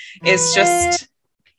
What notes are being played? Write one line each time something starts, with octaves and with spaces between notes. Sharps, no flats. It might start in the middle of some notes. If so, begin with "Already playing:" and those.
E3 B4
F4 F5